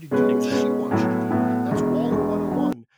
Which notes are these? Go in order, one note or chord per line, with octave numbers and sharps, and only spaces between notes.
B2 G#3 C#4 G#4 B4
B2 G#3 C#4 G#4 B4
A2 F#3 B3 E4
A2 F#3 B3 E4
E1 E2 B2 G#3
E1 E2 B2 G#3
D3 F#3 B3